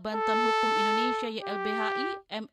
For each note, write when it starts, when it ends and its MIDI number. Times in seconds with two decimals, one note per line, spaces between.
0.15 1.32 69
1.42 2.16 67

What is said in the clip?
Bantuan Hukum Indonesia YLBHI, M.